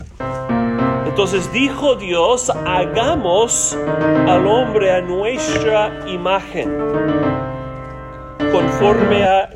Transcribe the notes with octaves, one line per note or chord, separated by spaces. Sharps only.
C3 C4
A#2 A#3
C3 C4
D#3 D#4
D3 D4
C3 C4
D3 D4
D#3 D#4
D#3 D#4
C3 C4
C3 C4
D#4
D3 D4
D3 D4
A3 A4
D#3 D#4
D3 D4
C3 C4
D3 D4
C3 C4
A#2 A#3
G2 G3